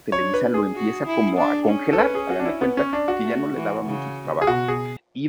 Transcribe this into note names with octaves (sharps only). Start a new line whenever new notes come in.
D4 C#5
B4
G#4
F#4
E4
D4
C#4
A4
B4
G#4
F#4
D4
E4
B3
C#4
D4
F#4
A3
E3
C#3
G#4
B2 F#4
G#4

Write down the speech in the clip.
Televisa lo empieza como a congelar, hagan de cuenta que ya no le daba muchos trabajos. Y